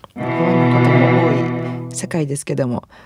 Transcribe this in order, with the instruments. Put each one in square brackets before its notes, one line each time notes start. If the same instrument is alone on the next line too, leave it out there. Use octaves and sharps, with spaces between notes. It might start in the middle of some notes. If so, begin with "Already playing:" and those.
[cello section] B2 E3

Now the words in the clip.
不安なことも多い世界ですけども